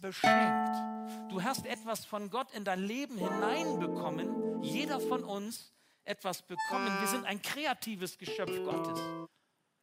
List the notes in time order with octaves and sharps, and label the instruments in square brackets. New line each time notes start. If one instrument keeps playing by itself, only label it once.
[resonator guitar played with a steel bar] A3 F#5
[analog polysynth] F3 A3 A#3 C4 D#4 A4
[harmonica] A5
G3
[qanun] A4
F#3
E3
C5